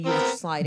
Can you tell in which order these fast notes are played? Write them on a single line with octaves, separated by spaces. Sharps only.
C4 A#4 B3